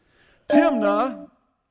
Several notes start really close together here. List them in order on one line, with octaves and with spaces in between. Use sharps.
D5 D4 E5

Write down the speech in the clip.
Timnah